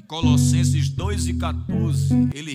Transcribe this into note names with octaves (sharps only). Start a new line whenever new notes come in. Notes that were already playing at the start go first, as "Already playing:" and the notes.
F#2 C#3 B3
E2 B2
F#3
F#2 C#3 A3
B3